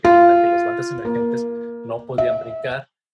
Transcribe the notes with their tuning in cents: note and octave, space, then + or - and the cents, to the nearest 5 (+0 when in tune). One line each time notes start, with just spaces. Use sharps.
F4 -15
A#3 +15
E5 -30